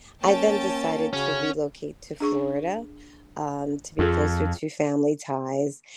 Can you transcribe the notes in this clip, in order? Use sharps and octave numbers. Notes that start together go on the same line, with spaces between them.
A#3 C#4 G5 A5 A6
C#3 C#4 F#4
D4 G#4 C#6
F2 F4 G#4 A4